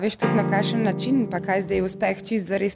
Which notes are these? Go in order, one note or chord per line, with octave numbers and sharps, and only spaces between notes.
D3 F3 G3 A#3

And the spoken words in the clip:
veš tudi na kakšen način, pa kaj zdaj uspeh čist zares